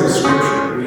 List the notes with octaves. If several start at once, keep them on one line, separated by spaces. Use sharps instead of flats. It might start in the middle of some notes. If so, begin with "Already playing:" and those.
C#4 C6 D#6